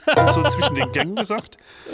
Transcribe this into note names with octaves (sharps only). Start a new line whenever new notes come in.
F#2 B2 B4 D#5 F5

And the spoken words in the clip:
so zwischen den Gängen gesagt.